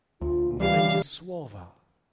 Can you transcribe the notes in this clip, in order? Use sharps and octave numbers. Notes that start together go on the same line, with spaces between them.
D2 F4
E3 G3 G4 F5